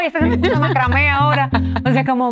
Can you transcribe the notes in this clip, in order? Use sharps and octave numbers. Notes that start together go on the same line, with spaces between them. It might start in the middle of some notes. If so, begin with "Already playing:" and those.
F2 G#3 B3
C3
F2
C3
F2 A3 C4
D3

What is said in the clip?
está haciendo curso macramé ahora. O sea, como